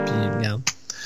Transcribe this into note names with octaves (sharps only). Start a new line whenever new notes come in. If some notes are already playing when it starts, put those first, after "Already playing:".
Already playing: D3 G3 A#3